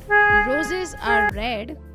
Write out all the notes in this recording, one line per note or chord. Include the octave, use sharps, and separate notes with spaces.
G#4
G#4